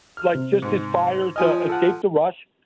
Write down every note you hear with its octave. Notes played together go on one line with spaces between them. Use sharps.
F6
C3
G#2
F3 D#5 G#5 F6
A4 F#5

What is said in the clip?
like just his fire to escape the rush,